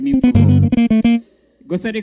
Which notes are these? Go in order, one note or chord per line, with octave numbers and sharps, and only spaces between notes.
C4
B3
G2 D3 A#3
B3
A#3
B3
A#3
A3
A#3